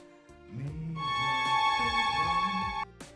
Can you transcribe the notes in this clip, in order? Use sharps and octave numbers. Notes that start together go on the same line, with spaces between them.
G#5 A5 C#6